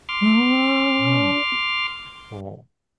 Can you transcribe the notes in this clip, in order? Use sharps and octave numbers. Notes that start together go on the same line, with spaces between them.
C6 D6 F6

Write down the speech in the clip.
あーそ